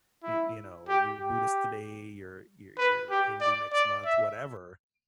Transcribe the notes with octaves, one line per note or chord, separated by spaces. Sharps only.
E4
G4
G4
B4
G4
D5
D5
E5